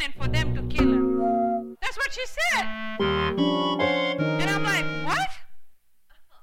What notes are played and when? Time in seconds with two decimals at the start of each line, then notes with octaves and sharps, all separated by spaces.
0.17 B1 A#2
0.78 A#3 C4 F#4
1.19 F5
2.50 A3
3.00 D#2 D#3 G3 C6
3.37 F3 C#4 D4 B5 C#6
3.79 C5 C#5 F5 F#5 G#5 C6
4.18 D#3 D#4 A#4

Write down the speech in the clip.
and for them to kill him. That's what she said. And I'm like, what?